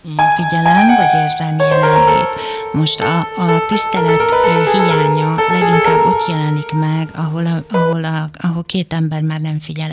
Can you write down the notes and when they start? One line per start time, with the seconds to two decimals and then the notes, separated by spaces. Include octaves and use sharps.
0.19 G#5
0.66 G#5
0.77 G5
0.89 F#5
1.00 F#5
1.60 C#5
1.71 C5
1.83 A#4
1.95 A#4
2.07 A4
3.01 A4
3.48 A4
3.72 A4
3.96 A#4
4.08 A4
4.20 A#4
4.32 B4
4.43 A4
4.56 A4
4.67 G#4
4.79 A4
4.90 A#4
5.38 A4
5.50 A4
5.61 G#4
5.73 A4
5.85 A#4
7.74 B4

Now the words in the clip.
Mm. Figyelem, vagy érzelmi jelenlét. Most a, a tisztelet hiánya leginkább ott jelenik meg, ahol, a, ahol, a, ahol két ember már nem figyel